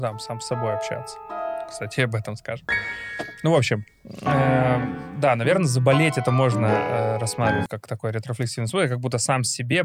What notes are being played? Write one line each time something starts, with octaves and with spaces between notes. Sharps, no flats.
A4
G#4 A4 E5
E4 D#5 F5
G#6 A#6 C#7
D#2 D3 C4 F#5 C#6
E3
E5 F#5 C6
D6
G#2 D4
G#4 B4 F#5
F1 C#4 G#5 G6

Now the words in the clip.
там, сам с собой общаться. Кстати, об этом скажем. Ну, в общем, э, да, наверное, заболеть это можно э, рассматривать как такой ретрофлексивный свой, как будто сам себе